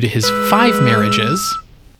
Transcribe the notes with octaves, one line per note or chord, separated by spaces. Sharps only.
G#3 B4 E6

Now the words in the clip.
to his five marriages,